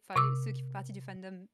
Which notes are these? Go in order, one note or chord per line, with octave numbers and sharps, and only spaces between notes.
C3 D6 E6